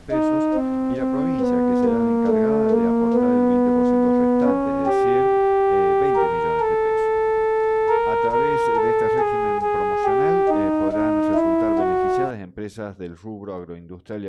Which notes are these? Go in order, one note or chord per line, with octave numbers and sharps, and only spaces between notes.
D#4
C4
C4
B3
A#3
A3
A#3
B3
C#4
G4
A#4
A4
A#4
A#4
A4
G#4
G#4
G4
D#4
D#4
E4
F#4